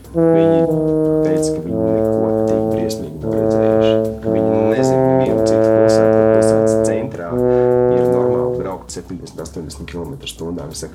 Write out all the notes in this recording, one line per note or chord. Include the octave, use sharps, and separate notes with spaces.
E3
D#3
A2
A2
A2
C3
A2
B2